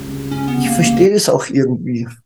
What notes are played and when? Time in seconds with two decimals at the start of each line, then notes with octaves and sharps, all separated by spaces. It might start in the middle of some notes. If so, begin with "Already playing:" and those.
Already playing: C#2 G3
0.08 C#3
0.31 C#2 C#4
0.48 B3
0.53 G3
0.65 A#3
0.76 C#2
0.82 A#3